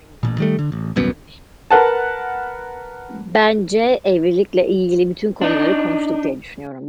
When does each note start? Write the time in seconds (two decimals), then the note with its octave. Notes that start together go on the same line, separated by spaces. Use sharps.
0.23 A1 A#2
0.38 D#3 G3 A3
0.59 D3
0.72 A1
0.96 D#1 C2 F#2 B3
1.71 A#4 B4 F#5 A5
5.41 D4 D#4